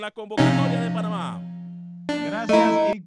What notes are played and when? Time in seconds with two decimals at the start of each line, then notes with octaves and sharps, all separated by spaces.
0.37 C3 F3 C#4 D#4
2.09 D4
2.49 A3 E4 D#5 A#5